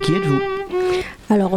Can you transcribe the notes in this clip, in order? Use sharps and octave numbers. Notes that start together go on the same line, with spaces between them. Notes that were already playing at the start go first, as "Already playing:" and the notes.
Already playing: G4
F#4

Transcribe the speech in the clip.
qui êtes-vous? Alors